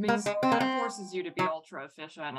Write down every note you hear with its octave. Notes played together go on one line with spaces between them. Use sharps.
A#3
G#3
C4
A#3
C4
F#3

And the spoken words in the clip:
makes, it kind of forces you to be ultra efficient.